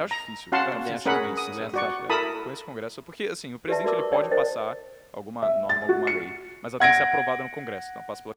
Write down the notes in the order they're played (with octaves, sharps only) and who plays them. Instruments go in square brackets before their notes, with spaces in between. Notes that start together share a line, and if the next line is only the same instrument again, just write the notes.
[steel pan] A#5
C#4 F#4 F5 F#5 A5 C6
C#4 G#4 A#4 F#5 B5
D#6
F#4 D5 C#6
E4 A4 A#4 A5 B5 D#6
[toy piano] G4 B4 D5 E5 A5
F#4 A#4 D5 A5 D6 E6
C#6
C#5 D5 G5 A5 D#6
A#4 C5 D#5
[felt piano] E5
A6
F#4
C#7
[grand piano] F#5 G#6 A#6 D7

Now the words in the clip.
Eu acho difícil. É, Também acho sinceramente, difícil, né? sinceramente. é. Com esse Congresso. Porque, assim, o presidente ele pode passar alguma norma, alguma lei, mas ela tem que ser aprovada no Congresso. Então, ela passa pela